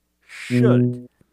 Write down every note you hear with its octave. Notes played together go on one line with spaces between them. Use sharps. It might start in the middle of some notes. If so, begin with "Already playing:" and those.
B2